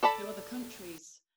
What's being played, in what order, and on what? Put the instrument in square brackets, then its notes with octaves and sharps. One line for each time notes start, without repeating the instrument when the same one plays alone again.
[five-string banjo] A4 D5 A5 B5